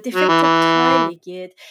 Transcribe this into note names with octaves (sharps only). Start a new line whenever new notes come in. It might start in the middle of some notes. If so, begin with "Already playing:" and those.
F#3
E3
E3